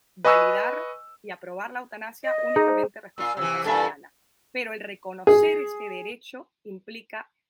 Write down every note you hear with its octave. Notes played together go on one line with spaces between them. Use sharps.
B4 D#5 G#5 C#6 E6
D#5
D5
D#4 G#4
C5
A#2 F4 E6
C3 E3 E6
G2 A#2 A4 E5
G#4